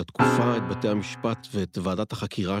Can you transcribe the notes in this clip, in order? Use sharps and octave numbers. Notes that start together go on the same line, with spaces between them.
B2 C4 G#4 A5 E6 F6